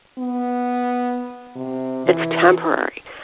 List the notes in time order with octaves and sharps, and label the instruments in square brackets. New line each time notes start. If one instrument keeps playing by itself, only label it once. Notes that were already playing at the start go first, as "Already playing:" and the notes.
[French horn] B3
C3
E3